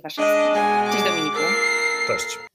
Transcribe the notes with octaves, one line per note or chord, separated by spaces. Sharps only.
G#3 D4 D#5
B2 G#3 G#5
D6
A#2 A4 A#4 C7